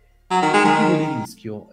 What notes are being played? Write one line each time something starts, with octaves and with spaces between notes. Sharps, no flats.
F#3
D#3
G#3
D#3